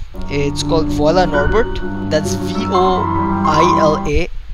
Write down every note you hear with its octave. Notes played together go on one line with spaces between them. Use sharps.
F#2
D3
D3
D3
F#2
F#2
F#2
F#2
F#3 F#6
F#3
F#3
G2
G2
G2
F#3
G2
F#2 E6
F#2 C6
F#2
B5
E3
G3 B5
G3
G3 C6
B5
E3 C6
G3 B5